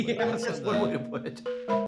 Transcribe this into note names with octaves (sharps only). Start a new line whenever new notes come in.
A3 A#4 F5
B4
A#3 D#5
B4
G#3 A#4 C5 E5 B5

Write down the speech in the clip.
Like, yeah, that's on one the- way to put it.